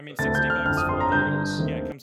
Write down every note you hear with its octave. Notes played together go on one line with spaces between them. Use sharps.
D2 D3 A3 C4 A6
G6
F6
G1 F2 D3 F6
D#6
C6
A#5
G1 G2 D3 G6
D#2 D#3 A3 C4